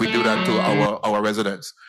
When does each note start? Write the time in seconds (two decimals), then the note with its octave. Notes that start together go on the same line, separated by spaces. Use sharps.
0.05 A3
0.36 F#3
0.67 D3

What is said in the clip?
we do that to our, our residents.